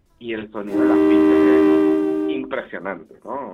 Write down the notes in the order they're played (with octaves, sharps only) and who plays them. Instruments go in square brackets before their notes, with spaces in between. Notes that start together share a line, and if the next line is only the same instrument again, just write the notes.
[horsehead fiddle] D#4 G4